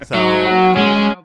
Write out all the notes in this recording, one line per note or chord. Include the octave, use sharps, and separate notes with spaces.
F#3 D#4
F#4
G#3 C#4